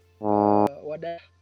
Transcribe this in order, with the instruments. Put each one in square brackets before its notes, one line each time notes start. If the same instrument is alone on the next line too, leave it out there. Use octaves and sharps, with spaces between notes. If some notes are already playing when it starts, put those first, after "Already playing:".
[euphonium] G#2